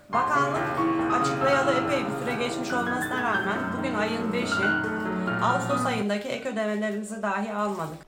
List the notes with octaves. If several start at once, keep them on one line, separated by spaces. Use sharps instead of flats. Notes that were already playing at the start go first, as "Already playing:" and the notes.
D#2 C6
C#3
D#2
E3 C#6
D#2
D#6
C#3
D#2 E6
F6
E3 E6
E6
D#2
C#3
D#2
E3
F#2 F#6
G#6
D#3
A6
A3
G#6
F#3 G6
F#2
D#3
A3
F#3
F#2
F6
D#3 F#6
A3
F#3
A#2 F6
F3 F6
B3 D#6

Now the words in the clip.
Bakanlık açıklayalı epey bir süre geçmiş olmasına rağmen bugün ayın 5'i Ağustos ayındaki ek ödemelerimizi dahi almadık.